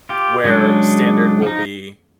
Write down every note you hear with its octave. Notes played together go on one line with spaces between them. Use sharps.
F4 G4
C#3 F#3 G#3 D4
F3 D#4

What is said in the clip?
where standard will be